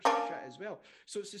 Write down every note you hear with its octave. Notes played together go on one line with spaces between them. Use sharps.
A#3 C#4 D4